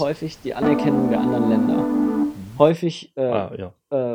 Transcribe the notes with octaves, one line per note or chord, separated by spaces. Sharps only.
A3 B3 D4